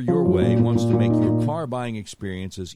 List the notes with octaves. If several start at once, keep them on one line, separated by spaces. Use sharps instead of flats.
F3
F#2
A#2
A#2
A#2
A#2
D#4
A#2